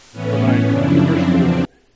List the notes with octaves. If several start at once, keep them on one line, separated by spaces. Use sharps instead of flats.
A2 E3 B3 C#4
F#2 C#3 F3 D4 E4
C4 D4
E2 C#3 F3